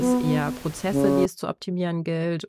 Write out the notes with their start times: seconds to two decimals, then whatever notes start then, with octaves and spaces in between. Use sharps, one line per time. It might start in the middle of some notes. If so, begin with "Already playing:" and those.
Already playing: B3
0.91 C#3